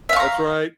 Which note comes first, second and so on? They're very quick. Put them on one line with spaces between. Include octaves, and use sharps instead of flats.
E5 F5 C#6 A#5